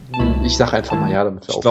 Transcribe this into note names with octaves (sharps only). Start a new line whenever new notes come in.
A5
C2 B2 A3 E4 B5
D#3 A3 E4 A5